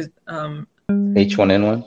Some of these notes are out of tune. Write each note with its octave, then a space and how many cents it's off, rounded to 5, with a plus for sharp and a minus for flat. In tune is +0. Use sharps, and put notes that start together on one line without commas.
G3 +45